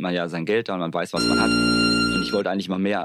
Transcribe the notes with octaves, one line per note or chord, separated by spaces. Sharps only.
A#1 F6